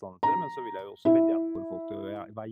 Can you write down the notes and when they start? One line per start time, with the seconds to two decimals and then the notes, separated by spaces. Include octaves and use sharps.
0.23 A#5
1.05 E4